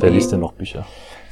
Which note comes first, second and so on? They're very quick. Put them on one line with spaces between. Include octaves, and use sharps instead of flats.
C5 F4 B3